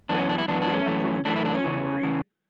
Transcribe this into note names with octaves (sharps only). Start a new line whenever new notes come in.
F#2 E3 B3 D4
C#4
D4
E4
F#2 E3 B3 D4
D4
C#4
F#2 E3 A3
F#2 E3 A3 D4
E4
D4
C#4
E2 C#3 E3
C#3 E3